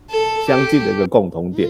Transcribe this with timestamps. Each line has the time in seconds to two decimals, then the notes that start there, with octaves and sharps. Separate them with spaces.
0.10 A4
0.49 G4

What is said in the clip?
相近的一个共同点。